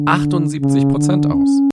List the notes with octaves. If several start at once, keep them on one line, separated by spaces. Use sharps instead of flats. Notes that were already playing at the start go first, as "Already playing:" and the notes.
Already playing: D3
C#3
D3
C#4